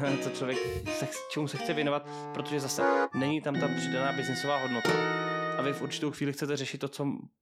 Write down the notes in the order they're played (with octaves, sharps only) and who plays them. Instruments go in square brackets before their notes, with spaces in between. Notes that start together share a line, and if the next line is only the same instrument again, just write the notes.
[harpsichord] B2 F#3 C#4 D#4
F4 F#4 A4 A#4 C#5
D#4 F4 F#5 C6
C5 C#6
A#3 G4
[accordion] D3
C#4 F4 G#4 A#4 B4 C#5
G#2 A5 D6
[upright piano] B2 E3 C4 [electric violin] F#5 A#6
[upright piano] E3 D#4 F#4 [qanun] A4 A#4 [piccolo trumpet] D#5